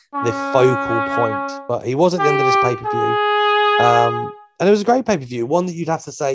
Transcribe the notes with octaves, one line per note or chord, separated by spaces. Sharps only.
C#4
G4
G#4